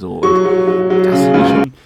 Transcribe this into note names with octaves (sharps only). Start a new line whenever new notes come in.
F#3 C#6
F#3
F#3
F#3
C#3
C#2